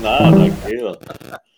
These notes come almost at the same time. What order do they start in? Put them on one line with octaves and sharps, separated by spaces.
A2 E3 D#3 G3